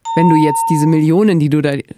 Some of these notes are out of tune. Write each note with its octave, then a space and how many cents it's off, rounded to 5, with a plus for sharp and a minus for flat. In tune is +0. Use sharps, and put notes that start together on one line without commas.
A#5 -40